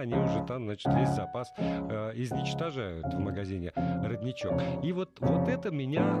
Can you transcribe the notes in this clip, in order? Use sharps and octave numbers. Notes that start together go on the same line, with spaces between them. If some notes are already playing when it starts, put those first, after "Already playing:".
C#2 C#3 F3 G#3
C#2 C#3 F3 G#3 F#5
G#5
F#5
C#2 C#3 F3 G#3
C#2 C#3 F3 G#3 F#5
F1 F2 C#3 F3 F5
F1 F2 C#3 F3 F5
D5
D5
F1 F2 C#3 F3 C#5
F1 F2 C#3 F3 C#5
A2 F3 B3 D4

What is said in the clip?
они уже там, значит, весь запас э, изничтожают в магазине «Родничок». И вот, вот это меня